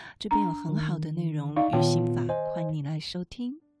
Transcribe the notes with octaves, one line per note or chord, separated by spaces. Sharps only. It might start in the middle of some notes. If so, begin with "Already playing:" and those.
D4 A#5
D#3
D#4 D5 F5 C#6
A#2 D#3 B3 F4 G5 A5
C5 D#5 G#5